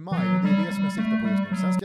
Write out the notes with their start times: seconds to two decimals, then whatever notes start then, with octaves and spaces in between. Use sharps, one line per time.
0.12 E3
0.17 F#3
0.44 G3
0.71 G3
0.98 A3
1.24 G3
1.51 F#3